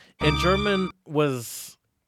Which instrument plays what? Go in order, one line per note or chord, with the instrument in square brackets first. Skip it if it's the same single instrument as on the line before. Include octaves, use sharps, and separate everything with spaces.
[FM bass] C#2 [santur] D#4 [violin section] D6